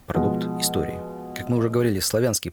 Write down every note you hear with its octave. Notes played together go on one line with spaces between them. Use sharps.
B2 F3 G#3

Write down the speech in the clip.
продукт истории. Как мы уже говорили, славянские